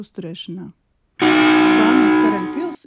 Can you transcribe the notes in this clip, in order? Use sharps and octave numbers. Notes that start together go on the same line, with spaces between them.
D#4 F#4